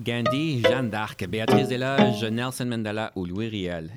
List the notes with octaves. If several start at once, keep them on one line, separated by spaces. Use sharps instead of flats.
D#5
E4 B4 C5
G#2 C3
G#3 F4